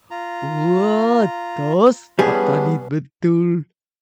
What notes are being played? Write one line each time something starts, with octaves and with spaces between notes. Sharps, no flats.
F4 A#5
E3 G3 B3 C#4 D4 G#4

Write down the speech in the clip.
O, dis wat tannie bedoel.